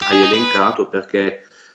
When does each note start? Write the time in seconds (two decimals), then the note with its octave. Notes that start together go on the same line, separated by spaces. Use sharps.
0.02 G4
0.13 G#4
0.23 D#4
0.34 B4